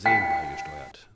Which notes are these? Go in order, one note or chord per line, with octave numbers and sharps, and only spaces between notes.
G5 B6